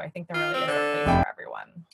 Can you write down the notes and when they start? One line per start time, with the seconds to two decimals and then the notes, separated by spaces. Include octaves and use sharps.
0.34 F4
0.54 C4
0.68 D3
1.05 F1 E4 G5